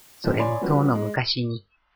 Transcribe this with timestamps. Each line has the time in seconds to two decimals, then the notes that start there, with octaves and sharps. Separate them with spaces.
0.24 D3 F3 G#3 A#3 C#4 G4
0.39 C#5 D5 G#5 B5 C6
0.61 F3 G3 C#4 F#4 B4
0.95 G#3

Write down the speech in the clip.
それも当の昔に